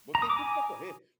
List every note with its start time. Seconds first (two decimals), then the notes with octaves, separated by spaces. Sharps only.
0.15 A#5
0.22 D#6
0.30 D6
0.37 G#5